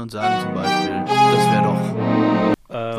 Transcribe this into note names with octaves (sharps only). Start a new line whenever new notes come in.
D#3 F#3 B3 F#4 F#5
G4 G5
C3 F3 G#3 G#4 G#5
A#2 F#3 A3 C4 D#4